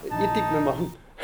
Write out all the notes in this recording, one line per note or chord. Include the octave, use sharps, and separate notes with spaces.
A#1 E3 D#4 A5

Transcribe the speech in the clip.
Ethik, wir machen